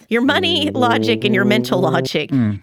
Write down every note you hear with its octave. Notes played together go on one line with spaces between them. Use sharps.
G2
A2
B2
C3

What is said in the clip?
Your money logic and your mental logic Mm.